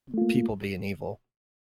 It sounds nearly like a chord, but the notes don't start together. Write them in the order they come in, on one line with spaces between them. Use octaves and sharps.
A3 F4 A#3